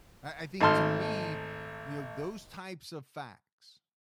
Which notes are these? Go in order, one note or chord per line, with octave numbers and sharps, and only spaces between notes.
G#1 A3 D#4 A5 C6 F6